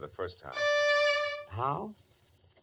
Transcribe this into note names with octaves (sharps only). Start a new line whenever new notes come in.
D5